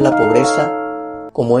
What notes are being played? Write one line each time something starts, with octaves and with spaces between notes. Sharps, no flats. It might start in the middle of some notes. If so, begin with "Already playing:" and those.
D#4
F5
A4
C#5
F5